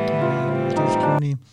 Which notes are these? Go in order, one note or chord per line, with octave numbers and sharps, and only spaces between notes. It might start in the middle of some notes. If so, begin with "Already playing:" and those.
Already playing: A2 E3 G3 B3 E4
F4
A2 E3 G3 C4
D#4
D4